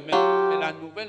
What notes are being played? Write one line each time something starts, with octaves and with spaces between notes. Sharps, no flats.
F#3 F4 G4